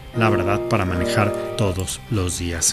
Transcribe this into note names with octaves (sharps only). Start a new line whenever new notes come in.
A#2 F3 A#3 D#5
A#2 G3 A#3 D#5
D5
D#5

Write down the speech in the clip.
la verdad, para manejar todos los días.